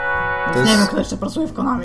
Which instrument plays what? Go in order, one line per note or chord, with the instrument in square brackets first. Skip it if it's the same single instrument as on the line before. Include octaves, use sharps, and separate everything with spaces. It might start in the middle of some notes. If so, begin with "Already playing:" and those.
Already playing: [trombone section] F#3 C#4 F#4 B4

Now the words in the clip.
Więc jest- nie wiem, kto jeszcze pracuje w Konami.